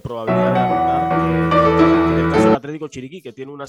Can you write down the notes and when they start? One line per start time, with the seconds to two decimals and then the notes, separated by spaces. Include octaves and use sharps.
0.27 B1 B2 F#3 E5
0.55 F#5
0.69 E2 E3
1.10 E2 E3
1.51 E2 E3 D5
1.65 A4
1.79 E4
1.93 E2 E3 E4
2.34 A2 F#3 A4